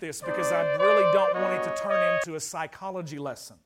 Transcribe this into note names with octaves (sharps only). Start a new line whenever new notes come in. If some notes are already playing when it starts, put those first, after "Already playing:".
G#3 C4 D#4 C5 D5
C5 D5
G3 B3 D4 F#4 C#5 D#5
C#5 D#5